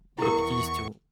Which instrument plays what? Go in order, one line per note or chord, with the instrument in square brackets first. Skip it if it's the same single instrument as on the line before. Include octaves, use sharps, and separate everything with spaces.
[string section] E2 C#6 [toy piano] E4 A#4